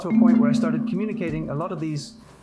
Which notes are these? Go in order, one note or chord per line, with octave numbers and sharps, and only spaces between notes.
A3 B3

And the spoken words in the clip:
to a point where I started communicating a lot of these